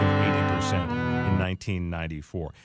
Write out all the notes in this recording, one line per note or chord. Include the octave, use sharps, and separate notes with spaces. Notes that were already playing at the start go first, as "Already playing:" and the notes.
Already playing: G2 D3 C4
E2 B2 B3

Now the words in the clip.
of 80% in 1994.